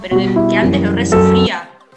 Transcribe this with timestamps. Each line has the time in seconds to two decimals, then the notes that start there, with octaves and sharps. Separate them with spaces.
0.11 B2 F#4
0.15 G3
0.36 E4
0.62 F#2 E3 G3
1.12 F#2 F#3 A4